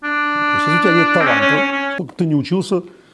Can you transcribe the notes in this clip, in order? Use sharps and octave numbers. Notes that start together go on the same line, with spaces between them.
D4
C4
C#4
C#4
C#4
C#4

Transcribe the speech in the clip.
То есть, если у тебя нет таланта, сколько ты не учился